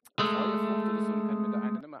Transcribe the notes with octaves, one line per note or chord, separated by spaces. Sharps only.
G#3 A3